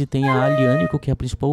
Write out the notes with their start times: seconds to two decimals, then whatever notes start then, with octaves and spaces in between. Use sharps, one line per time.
0.23 G#5
0.29 C6
0.34 G#4
0.40 D#5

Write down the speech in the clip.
e tem a Aliânico, que é a principal